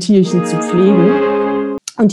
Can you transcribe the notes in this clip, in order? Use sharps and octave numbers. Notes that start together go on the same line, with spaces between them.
A#3 D#4 G#4
G#3 C#4 G#4 C5